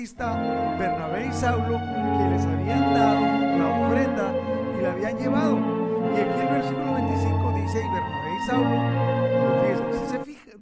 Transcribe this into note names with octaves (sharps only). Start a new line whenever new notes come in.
F2 D#3 A3 C4 F5
F#2 D#3 A#3 C#4 F#5
F#2 C#3 A3 C#4
C#3 F3 A3 C#4 F5
F#2 F3 A#3 C#4 C#5
C5
A#2 F3 A3 C#4
A#2 F3 A3 C#4 A4
C#3 F3 C4 F5
F#2 D#3 A3 C#4 A5
A2 F#3 C4 A#5
A#5
A#2 F3 A#3 C#4
C5
C3 D#3 A#3 C#4
C5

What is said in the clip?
está Bernabé y Saulo que les habían dado la ofrenda y la habían llevado. Y aquí el versículo 25 dice, y Bernabé y Saulo, fíjese, si se fija,